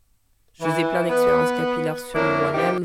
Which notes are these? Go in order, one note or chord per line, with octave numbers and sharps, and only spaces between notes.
E3
B3 B4
F2 A#3 C#4 D4 E4 A#4
C3 D#3 F3 D#4 G4